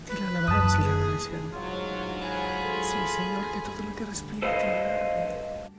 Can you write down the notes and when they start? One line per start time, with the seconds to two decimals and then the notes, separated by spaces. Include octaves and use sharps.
0.09 B4
0.48 F#1 F#2 A5 D#6
0.83 G#4
1.52 G#2 F#3 F4
2.21 G#4 B5
4.42 A4 B4 C5 D#5 F5